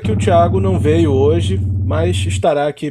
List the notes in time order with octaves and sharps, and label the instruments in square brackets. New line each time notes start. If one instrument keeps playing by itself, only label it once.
[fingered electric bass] F#2 A2